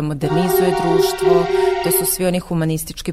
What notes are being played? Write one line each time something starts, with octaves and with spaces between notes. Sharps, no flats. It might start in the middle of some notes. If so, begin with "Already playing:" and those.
F#4 G4 F5 A#5